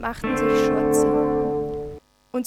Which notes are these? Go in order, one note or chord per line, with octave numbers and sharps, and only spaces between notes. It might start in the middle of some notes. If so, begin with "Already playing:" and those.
D3 A3 C4